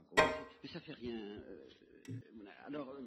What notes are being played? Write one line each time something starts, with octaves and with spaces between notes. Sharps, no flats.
C#4 A4 A#4 C5 D#5 G5